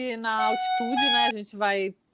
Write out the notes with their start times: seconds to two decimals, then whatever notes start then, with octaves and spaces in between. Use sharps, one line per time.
0.38 F#5
0.96 G#5